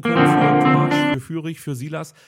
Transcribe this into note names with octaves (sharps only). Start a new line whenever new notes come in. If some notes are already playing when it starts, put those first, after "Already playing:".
A#3
D3 F3 C4
A#3
C4
D4